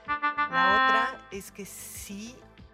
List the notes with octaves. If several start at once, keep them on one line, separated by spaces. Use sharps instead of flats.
D4
D4
D4
C4